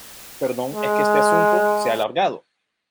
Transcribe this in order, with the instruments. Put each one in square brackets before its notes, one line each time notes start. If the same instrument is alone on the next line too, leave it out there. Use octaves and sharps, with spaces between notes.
[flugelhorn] G#3